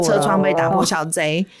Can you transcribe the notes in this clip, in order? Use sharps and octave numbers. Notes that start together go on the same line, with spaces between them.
C#3
E3
D3
E3